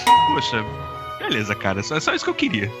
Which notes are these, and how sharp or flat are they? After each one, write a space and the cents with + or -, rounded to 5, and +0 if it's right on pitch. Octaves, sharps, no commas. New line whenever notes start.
A#5 +40